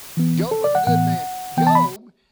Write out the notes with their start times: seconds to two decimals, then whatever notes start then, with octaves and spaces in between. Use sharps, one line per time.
0.17 E3 B3
0.51 A4
0.64 D5
0.75 F#5
0.87 A2 E3 B3 F#5
1.57 E3 B3 G5
1.67 A5
1.75 B5